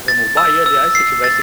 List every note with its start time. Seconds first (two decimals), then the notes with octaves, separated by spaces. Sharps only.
0.08 A6
0.37 E6
0.66 E6
0.95 C7
1.24 A6